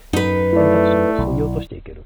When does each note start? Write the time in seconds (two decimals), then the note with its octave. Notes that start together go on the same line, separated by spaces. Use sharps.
0.13 F#2 D#4 B4
0.53 A3 E4 D5
1.19 B1